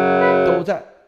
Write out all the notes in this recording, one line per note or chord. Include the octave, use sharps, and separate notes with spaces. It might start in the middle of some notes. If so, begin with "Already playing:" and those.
Already playing: F#2 C#3 F#3
B4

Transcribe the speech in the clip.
都在。